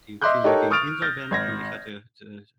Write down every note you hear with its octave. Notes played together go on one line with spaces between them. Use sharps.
D#5 E5 C6 D6 F#6 G6
D#4 G4 A4 A#4 C#5
C#6 D#6 F6 A6 D7 F7
F6 G6 A6 A#6
G#1 G#6 A#6